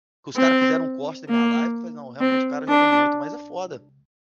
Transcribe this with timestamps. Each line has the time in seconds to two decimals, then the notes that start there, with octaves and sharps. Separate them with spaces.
0.37 C4
1.29 A#3
2.21 C4
2.68 D4